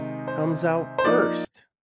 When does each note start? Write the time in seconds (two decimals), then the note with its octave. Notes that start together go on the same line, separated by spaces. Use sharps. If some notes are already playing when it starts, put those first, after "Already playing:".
Already playing: C3 D#3 G#3 D#4
0.28 C5
0.98 C5
1.04 F3 A#3 D#4 D5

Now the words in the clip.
comes out first.